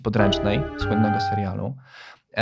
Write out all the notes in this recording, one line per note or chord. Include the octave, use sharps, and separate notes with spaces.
D1 D4 E4 G4 G#4 D#5 F#6
G2 G5 F6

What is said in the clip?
podręcznej, słynnego serialu.